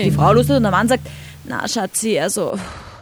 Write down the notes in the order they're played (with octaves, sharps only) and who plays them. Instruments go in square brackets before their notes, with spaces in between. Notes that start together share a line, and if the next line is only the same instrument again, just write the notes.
[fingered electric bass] E1 D3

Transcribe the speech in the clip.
die Frau Lust hat und der Mann sagt, na Schatzi, also.